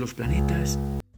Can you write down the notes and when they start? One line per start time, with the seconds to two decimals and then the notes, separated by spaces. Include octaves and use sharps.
0.23 C#2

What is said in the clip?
los planetas